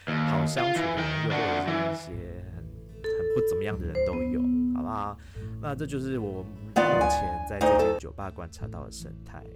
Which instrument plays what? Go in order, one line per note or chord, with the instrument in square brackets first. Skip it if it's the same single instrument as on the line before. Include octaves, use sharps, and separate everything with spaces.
[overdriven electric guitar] D#2
F4
E3
D#3 G5
D4 F#4
E3
[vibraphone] A4
C5
B3
[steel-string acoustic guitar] D#3 B3 F4 D5
G#5
D2 D#4
A4